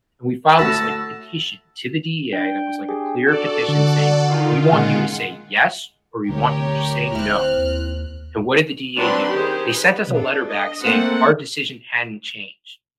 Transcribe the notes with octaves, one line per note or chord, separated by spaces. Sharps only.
A3 F#4 A5 B5 E6 A#6
D4 G5
G4 G#4
F#4 A4 D5
D3 F#5
D#3 F4
A#2 C#3 G#3 F#5
D1 D3 A3 G4 A#4 C#5
D1 C4 E4 F6 F#6
D#2
F#3 C4 D4 B4 B5 C6
D#3 G4 G#4 C5
B4
D4 A4
D#5
A3 A#3 C4 C5 F#5